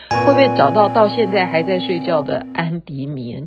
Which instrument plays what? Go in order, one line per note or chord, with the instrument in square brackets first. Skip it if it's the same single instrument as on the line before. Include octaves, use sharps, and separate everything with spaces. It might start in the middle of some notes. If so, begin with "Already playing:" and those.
[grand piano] A#2 B4 C#6 [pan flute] C4 [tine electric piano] G#5